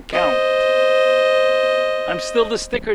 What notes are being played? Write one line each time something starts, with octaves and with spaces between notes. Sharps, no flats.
C5 D#5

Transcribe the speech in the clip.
count. I'm still the sticker